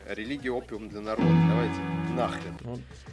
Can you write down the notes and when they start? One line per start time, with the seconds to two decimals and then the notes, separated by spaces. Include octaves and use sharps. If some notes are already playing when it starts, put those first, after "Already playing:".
1.18 F#2 E3